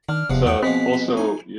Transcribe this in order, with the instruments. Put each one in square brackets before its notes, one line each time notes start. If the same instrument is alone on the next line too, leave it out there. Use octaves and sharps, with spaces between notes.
[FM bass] D#3 [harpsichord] D4 [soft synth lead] F6
[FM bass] E1 [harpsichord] E2 F3 F#5 [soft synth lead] C3
[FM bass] E2 [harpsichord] F#4 D5 G5 [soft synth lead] F#5
[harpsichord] B2 F3 G#3 [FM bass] C4 [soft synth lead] B6
[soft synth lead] D#4 [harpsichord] G#5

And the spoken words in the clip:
so also